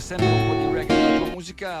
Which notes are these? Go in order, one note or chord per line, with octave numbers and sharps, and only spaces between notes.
A2 F#4
A#3 C#4 D#4 F4 F#4